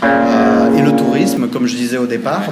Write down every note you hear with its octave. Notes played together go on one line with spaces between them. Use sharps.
A#2 C#3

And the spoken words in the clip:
Euh, et le tourisme, comme je disais au départ.